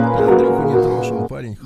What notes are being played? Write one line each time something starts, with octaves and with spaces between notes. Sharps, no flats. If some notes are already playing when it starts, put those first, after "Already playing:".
Already playing: A#2 A#3 C#4 G#4 B4
G#4
F#4 A#4
G#4
F#4 A#4